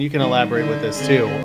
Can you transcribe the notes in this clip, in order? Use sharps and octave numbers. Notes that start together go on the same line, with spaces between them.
D#3 G3 D#4
D3 D#4
D3 C4 G#4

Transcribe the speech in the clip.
You can elaborate with this too.